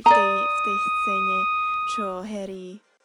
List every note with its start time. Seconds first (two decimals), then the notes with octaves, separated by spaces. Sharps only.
0.06 D5 A#5 D#6